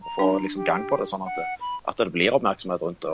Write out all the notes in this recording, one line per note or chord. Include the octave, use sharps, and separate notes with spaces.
A#5
D4
G4
F#5
B5